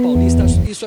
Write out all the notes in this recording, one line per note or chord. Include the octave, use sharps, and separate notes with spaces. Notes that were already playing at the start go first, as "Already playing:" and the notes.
Already playing: B3
E2
F#1